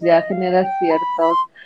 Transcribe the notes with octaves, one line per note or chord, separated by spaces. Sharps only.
D#5
F5
G5
B5
B5
C6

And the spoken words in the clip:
ya genera ciertos,